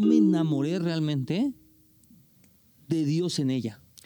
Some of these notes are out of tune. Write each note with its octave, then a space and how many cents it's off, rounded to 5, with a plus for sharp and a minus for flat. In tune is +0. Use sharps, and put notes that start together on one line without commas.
D#4 +10 G4 -10